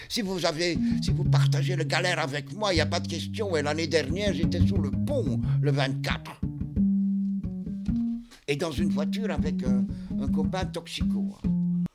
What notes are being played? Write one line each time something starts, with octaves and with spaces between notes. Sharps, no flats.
A#3
E3
D3
C#3
G2
F2
F#2
F#2
G2
G2
G#2
A2
A#2
C#3
D#3
D3
D3
G3
F#3
G3
A#3
G3
G3
F#3
G3
F#3
G#3
G3
E3
E3
G3
F3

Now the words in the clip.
Si vous avez, si vous partagez le galère avec moi, il n'y a pas de question. Et l'année dernière, j'étais sous le pont le 24 et dans une voiture avec un, copain toxico.